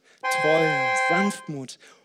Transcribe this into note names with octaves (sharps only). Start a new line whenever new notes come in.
C5 G5 G#5 C6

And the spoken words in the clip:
Treue, Sanftmut